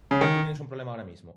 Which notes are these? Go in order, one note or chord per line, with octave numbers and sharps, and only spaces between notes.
C#3
D#3